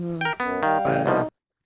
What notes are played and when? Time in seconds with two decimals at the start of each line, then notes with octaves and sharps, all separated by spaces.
0.21 A#4 G5
0.40 F#2 B3
0.63 D#3 G3 F5 G5
0.87 A1
1.06 C2 B2 F3 D#4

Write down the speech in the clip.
Para,